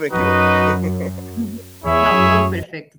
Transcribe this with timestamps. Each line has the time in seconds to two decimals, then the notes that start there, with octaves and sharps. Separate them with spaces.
0.11 F#2 D#4 F#4 B4 D#5
1.84 E2 E4 G#4 C#5 E5
2.13 F#2